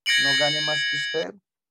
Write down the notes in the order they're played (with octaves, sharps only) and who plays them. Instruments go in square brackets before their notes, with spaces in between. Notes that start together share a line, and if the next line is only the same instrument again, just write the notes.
[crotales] G#6 A#6 C#7 D7 F#7